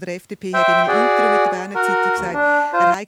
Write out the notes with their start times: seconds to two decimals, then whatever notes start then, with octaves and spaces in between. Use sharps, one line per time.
0.54 C5 E5 G5
0.88 F#4 G#4 D5
1.75 F#4 A#4
2.17 D#2
2.34 D4
2.73 F4 C5